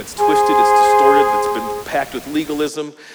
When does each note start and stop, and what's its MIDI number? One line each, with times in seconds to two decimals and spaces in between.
0.18 1.79 68
0.18 1.79 72
0.18 1.79 80
0.18 1.79 84